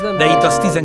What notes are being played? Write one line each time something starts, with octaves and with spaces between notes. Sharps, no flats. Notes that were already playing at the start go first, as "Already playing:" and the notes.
Already playing: D5
A#3 D4 F4